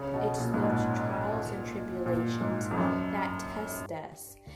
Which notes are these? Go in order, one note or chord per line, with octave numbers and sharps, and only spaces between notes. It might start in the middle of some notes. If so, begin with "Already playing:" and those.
Already playing: C#3
B2
A#2
G#2
A#2
A#2
G#2
F2
F#2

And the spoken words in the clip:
it's those trials and tribulations that test us.